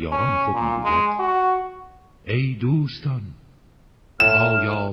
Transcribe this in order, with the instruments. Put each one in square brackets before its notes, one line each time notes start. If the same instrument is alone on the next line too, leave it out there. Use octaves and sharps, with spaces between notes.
[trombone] C#4
A#2
G#3
F#4
[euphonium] A2 [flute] F6 [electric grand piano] E7